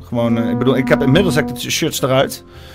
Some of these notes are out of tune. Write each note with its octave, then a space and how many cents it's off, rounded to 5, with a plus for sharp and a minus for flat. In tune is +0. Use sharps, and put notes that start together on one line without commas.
B3 -30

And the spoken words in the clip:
Gewoon, eh, ik bedoel, ik heb inmiddels de shirts eruit.